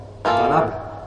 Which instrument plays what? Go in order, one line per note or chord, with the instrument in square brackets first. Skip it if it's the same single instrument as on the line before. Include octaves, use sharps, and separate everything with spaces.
[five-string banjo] E3 A#3 F4 A4